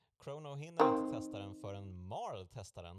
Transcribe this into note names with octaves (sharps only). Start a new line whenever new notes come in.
D#3 C4